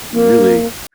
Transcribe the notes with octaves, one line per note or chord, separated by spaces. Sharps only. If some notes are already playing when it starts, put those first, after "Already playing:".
A#3